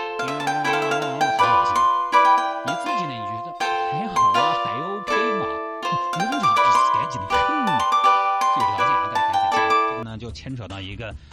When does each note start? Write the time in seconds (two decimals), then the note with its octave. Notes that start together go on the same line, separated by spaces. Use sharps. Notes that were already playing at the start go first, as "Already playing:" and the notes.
Already playing: F4 A4 C5
0.19 F5
0.28 E5
0.40 A5
0.47 G5
0.64 E4 A4 C5 G5
0.73 F5
0.82 E5
0.91 F5
1.02 F5
1.21 G5
1.39 F4 B4 D5 B5
1.75 C6
2.12 E4 B4 D5 B5
2.25 G5
2.38 G5
2.68 F5
2.86 F4 C5
3.60 F4 A4 C5 G5
4.16 C6
4.34 F4 B4 D5 F5
5.08 E4 A4 D5
5.83 F4 C5
6.13 F5
6.20 G5
6.32 F5
6.43 D6
6.56 E4 B4 D5 B5
6.75 C6
7.30 G4 B4 D5
7.67 A5
7.80 C6
7.92 D6
8.04 G4 B4 D5
8.41 C6
8.60 B5
8.78 E4 B4 D5
9.15 A5
9.33 G5
9.51 E4 A4 D5 A5
9.70 D6